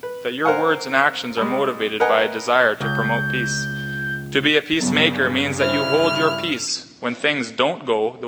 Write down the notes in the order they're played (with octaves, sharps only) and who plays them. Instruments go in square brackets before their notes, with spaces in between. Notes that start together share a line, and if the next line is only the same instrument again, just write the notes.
[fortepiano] B4
A#4 C5 F5 F#5 G#5
G3 G#3
A#4 B4 D#5 F#5 G#5
[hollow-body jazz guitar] C#2 [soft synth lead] G6
[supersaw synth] G2 C#3 [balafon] F#3 B3
[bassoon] E4 [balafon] C5 [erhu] F6